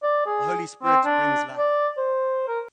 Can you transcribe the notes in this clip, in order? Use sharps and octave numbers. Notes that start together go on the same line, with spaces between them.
D5
G#4
C4
D4
D5
C5
A#4